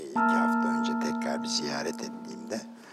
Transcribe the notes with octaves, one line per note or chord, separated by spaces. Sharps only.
A#3 A5 A#5 E6 F6